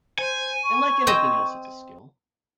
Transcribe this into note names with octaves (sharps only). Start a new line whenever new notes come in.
C5 G#5
C#6
C4 D#5 G5